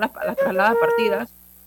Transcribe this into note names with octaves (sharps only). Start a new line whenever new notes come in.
D#5
C#5
C#5
A#4